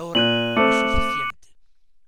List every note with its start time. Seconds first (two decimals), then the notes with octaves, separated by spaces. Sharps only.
0.15 A#2 F#6 D#7 F#7
0.56 A3 C4 D6 C#7 F#7